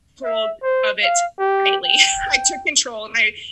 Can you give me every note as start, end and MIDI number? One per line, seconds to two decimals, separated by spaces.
0.23 0.52 76
0.63 0.91 72
1.03 1.25 77
1.39 1.77 67
1.85 2.63 79